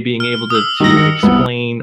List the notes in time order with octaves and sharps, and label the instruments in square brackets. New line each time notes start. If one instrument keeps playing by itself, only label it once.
[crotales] F6
D#6 E6
[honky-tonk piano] G2 F#3 G3 [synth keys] D#3 A#6
[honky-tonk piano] C#7
[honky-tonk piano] C2 G3 C4 [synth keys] B3